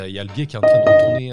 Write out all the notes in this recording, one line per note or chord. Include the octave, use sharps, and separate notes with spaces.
D#5
D#5